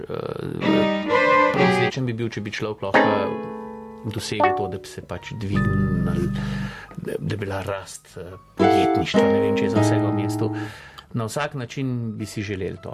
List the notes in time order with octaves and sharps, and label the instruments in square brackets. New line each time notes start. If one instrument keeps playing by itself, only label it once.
[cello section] G3 D#4
D4 B4 C5
B2 F#3 G4 G#4
[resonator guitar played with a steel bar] A3 G#4 B4 [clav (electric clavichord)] C4 C#4 D#4
[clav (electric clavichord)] D4 F#4
[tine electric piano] G1 B2 D3 G3 D#6 A6
[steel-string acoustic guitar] E4 G4 A4 F5 F#5
G#3 C4 A#4 C#5
A2 D#4 G#4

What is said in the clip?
Uh, prav srečen bi bil, če bi človek lahko dosegel to, da bi se pač dvignil, da bi bila rast eh, podjetništva, ne vem, če je za vsega v mestu. Na vsak način bi si želeli to.